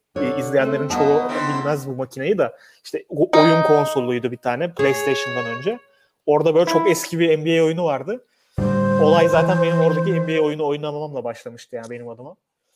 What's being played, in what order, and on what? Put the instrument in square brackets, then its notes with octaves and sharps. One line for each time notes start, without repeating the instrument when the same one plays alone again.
[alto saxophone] D3 [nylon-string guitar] C#5
[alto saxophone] A3 [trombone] C4
[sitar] B2 [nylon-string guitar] B3 F#5 A5 [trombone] D#4 [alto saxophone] D#5
[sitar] D3 C4 E4
[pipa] D#4
[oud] G#4 [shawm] C#5
[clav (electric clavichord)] E4
[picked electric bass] A2 D3 G3 [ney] C5
[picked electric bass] E3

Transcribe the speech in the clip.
e, izleyenlerin çoğu bilmez bu makineyi de. İşte oyun konsoluydu bir tane PlayStation'dan önce. Orada böyle çok eski bir NBA oyunu vardı. Olay zaten benim oradaki NBA oyunu oynamamamla başlamıştı yani benim adıma.